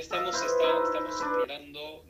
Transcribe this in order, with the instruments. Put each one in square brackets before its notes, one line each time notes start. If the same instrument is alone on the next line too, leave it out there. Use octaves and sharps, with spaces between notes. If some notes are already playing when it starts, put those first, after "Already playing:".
[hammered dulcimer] A4 D#5 F5
E4 B4 C5
D#4 E4
D4 B4